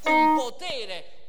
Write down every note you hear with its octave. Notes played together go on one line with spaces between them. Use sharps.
D#4